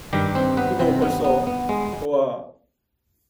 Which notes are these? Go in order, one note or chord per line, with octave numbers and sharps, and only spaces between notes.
G2 D#3 G3 G4
C4 C5
B3 B4
C3 C4
B3
B3
B3
G#3